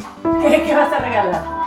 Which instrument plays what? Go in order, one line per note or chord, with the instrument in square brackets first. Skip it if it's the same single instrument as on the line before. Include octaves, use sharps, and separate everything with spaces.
[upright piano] E4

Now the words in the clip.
¿Qué, qué vas a regalar?